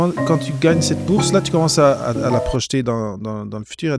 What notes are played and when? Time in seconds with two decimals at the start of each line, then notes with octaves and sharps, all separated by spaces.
0.17 C3 C#4 D5 D#5 C6 A#6
0.67 G1 B3 D#4 C5 D7
1.16 C#2 F3 D#4 G#5 E6 D7
2.15 A2 D3 C#4
2.30 B4 D#5 E5 A5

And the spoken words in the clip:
quand tu gagnes cette bourse, là, tu commences à, la projeter dans, le futur, à